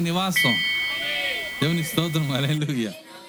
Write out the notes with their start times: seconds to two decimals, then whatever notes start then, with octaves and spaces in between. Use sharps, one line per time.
0.36 B6 C#7 G7